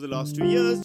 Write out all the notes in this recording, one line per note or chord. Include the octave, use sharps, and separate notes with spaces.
D3
G3 F4